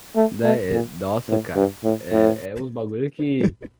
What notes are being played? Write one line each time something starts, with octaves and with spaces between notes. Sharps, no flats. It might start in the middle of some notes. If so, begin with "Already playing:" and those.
A3
A3
A#2
A2
G2
A2
A2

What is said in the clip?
Né, é- nossa, cara, é, é uns bagulho que.